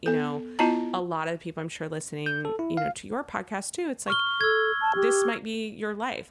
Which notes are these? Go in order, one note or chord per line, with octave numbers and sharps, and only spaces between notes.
B3 A4
B3 E4 F4 D#5 A5 A#5
G6
A4
E4
F5
C#6 F6 G7
A4 E6 G#6
A5
G4